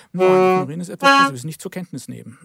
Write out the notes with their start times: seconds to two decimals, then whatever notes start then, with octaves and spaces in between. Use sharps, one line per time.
0.19 F#3
1.04 C#4